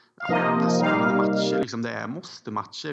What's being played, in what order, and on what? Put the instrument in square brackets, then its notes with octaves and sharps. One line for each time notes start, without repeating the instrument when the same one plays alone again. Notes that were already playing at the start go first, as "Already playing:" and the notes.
[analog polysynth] F5
C3 F3 A#3 D#4 D#5
C3 G3 A#3 D#4 F5